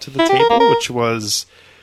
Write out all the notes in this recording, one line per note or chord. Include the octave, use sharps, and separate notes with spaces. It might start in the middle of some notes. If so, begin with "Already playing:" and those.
E4
G4
A#4
A#3
A#4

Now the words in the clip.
to the table, which was